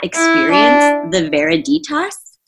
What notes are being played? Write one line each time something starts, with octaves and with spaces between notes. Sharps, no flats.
E4
D4